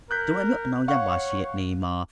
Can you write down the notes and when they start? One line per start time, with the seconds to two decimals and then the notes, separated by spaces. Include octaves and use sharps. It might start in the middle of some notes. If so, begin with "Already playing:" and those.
0.11 A#4 F#6 G6 B6
0.88 C#5 F5 F#5 C#6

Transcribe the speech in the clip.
တဝဲမြို့အနောက်ရပ်မှာရှိတဲ့နေအိမ်မှာ